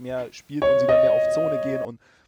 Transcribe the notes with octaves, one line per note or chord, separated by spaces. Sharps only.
C#5
D#5